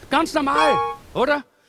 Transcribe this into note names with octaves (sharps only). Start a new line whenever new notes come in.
A#4 G#5 C#6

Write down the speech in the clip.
Ganz normal, oder?